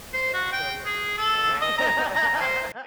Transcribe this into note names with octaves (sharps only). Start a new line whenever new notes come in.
C5
F#4
G5
G#4
A4
D#5
A#5
A#5
C5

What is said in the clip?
o sea... Te odio a ti. No, no, no,